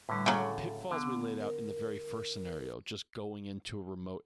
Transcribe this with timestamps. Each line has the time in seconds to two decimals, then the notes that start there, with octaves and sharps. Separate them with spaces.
0.09 A2 D3 G3 B4
0.26 C#3 F#3 A4
0.91 D3 B3
1.41 A#4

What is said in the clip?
the pitfalls we laid out in the very first scenario, just going into a remote